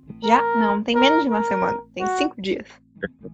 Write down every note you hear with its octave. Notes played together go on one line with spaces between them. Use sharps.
A#4
A#4
A#4
F#4